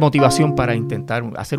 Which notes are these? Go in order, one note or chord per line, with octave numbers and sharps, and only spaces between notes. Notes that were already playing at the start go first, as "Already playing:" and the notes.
C#3 F4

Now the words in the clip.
motivación para intentar hacer